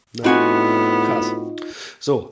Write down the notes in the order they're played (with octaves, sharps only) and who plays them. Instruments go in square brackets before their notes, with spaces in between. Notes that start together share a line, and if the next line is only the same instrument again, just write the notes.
[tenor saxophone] A2 [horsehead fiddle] B3 [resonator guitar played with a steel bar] C4 F#4 G#5 [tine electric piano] D#4 F4 D#5